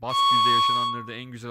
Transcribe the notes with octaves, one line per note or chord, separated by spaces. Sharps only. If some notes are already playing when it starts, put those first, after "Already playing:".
C#6